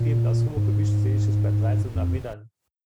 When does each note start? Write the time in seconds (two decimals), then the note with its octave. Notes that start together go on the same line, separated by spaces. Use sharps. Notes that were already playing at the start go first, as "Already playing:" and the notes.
Already playing: A#2
0.56 G#2
1.95 F2